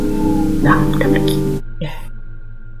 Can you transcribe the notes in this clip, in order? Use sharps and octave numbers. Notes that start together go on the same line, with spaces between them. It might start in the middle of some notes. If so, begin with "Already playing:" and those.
Already playing: F#2 D#3 G#3 B3
F#2 D#3 G#3 B3
D3 G3 B3 D#4 G4
D3 G3 B3 D#4 G4
C3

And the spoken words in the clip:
udah udah pergi ya